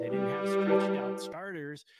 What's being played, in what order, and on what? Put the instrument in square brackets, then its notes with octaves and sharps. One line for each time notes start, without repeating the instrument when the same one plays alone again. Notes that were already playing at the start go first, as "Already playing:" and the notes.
Already playing: [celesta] E4 B4 D5
[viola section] G3
[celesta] E4 B4 D5 A5